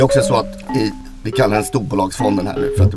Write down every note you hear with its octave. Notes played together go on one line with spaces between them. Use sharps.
C#5
G3
C4
G4
F#5
C4
G#4